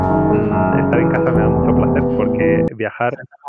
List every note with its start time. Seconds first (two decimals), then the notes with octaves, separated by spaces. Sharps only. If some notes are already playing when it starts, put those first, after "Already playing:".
Already playing: F#1 F#2 G#3
0.10 D#3
0.30 G#3
0.51 F#2
0.73 C#3
0.93 E3
1.14 E3
1.34 F1
1.56 E2
1.77 C3
1.98 B3
2.19 A2
2.39 E3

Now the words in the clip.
mm, estar en casa me da mucho placer porque viajar